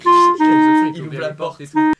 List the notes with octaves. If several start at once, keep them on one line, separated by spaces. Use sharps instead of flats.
F4
D#4
D#4